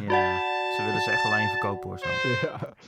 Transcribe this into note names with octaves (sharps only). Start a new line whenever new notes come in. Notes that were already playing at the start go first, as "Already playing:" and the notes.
F#4 D5 F#5 A5
C5